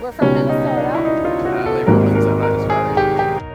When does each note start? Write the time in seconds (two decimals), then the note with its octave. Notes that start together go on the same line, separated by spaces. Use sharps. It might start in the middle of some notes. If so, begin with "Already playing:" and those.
0.21 C#2 B2 G3 C#4
0.49 D#4
0.67 D#4
0.77 D4
0.94 E4
1.05 D#4
1.25 F4
1.45 F#4
1.66 A4
1.87 G#1 G#2 D#3 G3 A#3 A#4
2.15 A#4
2.43 A#4
2.70 G#4
2.97 G4
3.19 G4